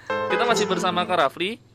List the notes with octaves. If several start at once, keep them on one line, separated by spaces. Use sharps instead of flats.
G#2 A4 C5
G#2 G#4 B4
F3 A4
A3
G#2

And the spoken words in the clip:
kita masih bersama Kak Rafli.